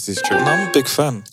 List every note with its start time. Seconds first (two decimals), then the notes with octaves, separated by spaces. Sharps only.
0.17 C5
0.24 G#5
0.32 G4
0.39 F4
0.47 C#5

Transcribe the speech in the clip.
this is true. No, I'm a big fan.